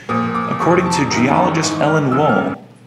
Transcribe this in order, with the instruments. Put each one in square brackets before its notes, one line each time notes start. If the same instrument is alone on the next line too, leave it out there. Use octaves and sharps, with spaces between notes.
[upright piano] A#2 F3 D#6
D6
F2 C3 F3 C#6
A5
A#5
F#2 D#3 A#5
C#6
G#2 E3
F6
F#2 C#3 E3 E6
F6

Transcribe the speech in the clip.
According to geologist Ellen Wohl,